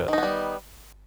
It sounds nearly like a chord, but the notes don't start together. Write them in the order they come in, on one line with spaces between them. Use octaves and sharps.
D#3 D#4 B3 G3